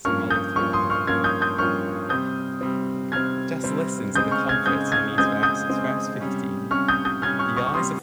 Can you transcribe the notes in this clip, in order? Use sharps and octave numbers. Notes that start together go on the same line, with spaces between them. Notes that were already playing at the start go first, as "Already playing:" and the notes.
G2 F3 A#3 C#4 C#6 F6
D#6 G6
G2 F3 A#3 C#4 C#6 F6
C6 D#6
C#6 F6
G2 F3 A#3 C#4 F6 G#6
D#6 G6
D#6 G6
G2 F3 A#3 C#4 C#6 F6
C3 G3 C4 D#6 G6
C3 G3 C4
C3 G3 C4 F6 G#6
C3 G3 C4
C#3 G#3 C4 D#6 G6
C#6 F6
F6 G#6
C#3 G#3 C4 D#6 G6
F6 G#6
C#3 G#3 C4 D#6 G6
D#6 G6
C#3 G#3 C4
C3 G3 C#4
C3 G3 C#4 C#6 F6
D#6 G6
D#6 G6
C3 G3 C#4 F6 G#6
C#6 F6
C#6 F6
C#6
C3 G3 C#4 C6 D#6